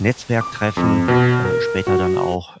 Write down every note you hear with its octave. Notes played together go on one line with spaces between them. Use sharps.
D6
F2
B2
A#4
F#4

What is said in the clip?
Netzwerktreffen, äh, später dann auch